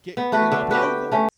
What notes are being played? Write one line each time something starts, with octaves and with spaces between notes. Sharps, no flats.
B3
A3 F#4 B4
D3
F#4 G4 B4
G5
A3 C#4